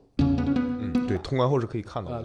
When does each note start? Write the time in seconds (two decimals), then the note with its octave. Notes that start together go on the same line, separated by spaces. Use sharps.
0.19 E2 C#3 C#4
0.38 B3
0.46 C#4
0.56 B3
0.95 B3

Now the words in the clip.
嗯，对，通关后是可以看到啊、的。